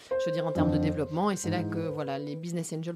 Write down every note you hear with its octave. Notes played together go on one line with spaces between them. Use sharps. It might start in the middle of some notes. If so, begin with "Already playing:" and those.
C5
F2 D3
G#2 E3
C5
B4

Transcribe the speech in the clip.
je veux dire en termes de développement et c'est là que voilà les business angels